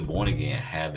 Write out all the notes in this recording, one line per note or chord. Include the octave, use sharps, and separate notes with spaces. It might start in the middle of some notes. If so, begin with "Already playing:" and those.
E2
C3
A#2